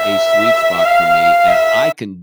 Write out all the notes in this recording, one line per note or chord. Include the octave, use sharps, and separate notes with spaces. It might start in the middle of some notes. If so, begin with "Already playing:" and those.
Already playing: E5
F5
E5